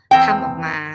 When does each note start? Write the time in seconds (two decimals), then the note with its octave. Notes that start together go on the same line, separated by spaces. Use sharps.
0.11 E2 C4 G5